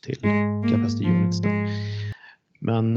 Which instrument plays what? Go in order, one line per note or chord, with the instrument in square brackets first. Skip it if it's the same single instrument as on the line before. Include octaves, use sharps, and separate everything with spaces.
[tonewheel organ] G#2 [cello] G#3
[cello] A#3
F3
G#3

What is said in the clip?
till capacity units. Då. Men